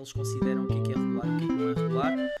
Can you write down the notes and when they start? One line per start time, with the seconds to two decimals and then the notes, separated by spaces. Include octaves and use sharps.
0.15 A2 G4
0.42 G3 C4
0.69 A2
0.96 G3 C4
1.22 E3 D4
1.41 E4
1.49 C4
1.58 A4
1.76 E3 A4
1.89 G4
2.03 C4 E5
2.16 D5